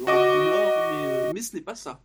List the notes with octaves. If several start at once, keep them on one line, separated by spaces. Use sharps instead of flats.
F#4 D#5 D6